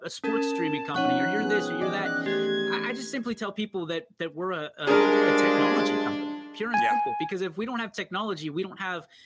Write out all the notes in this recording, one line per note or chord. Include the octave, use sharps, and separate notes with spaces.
C#4 A#4 A5 G#6
F3 C#4 D#4 C#5 F#5 C#6 F#6
B3 C4 G#4
E3 D5 D#5 D6
C#4 F#6
A3 G4 G#6
F3 G3 G#3 D4 G#4 A#4
G#5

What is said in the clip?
a sports streaming company or you're this or you're that. I, I just simply tell people that that we're a, a a technology company, pure and yeah. simple. Because if we don't have technology, we don't have